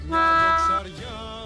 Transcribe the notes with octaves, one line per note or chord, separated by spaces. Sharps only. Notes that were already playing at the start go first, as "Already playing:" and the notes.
E4